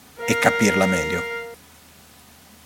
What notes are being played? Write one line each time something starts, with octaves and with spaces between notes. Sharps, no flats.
A#4 F5